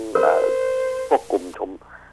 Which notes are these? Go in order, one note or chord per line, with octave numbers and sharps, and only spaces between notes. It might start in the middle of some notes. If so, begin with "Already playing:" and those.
A#4 C5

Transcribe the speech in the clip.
อพวกกลุ่มชม